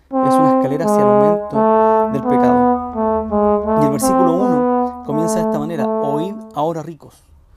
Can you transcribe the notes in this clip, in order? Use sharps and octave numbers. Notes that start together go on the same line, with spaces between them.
C4
G#3
A3
B3
A3
G#3
A3
C4
B3
A3
A3